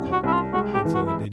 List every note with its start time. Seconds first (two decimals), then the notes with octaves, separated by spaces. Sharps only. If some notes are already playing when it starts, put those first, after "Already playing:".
Already playing: C2 C#4
0.12 F#4
0.24 C2 E4
0.33 F4
0.53 G#3 F#4
0.74 G4
0.85 E3
0.95 F#4
1.07 E4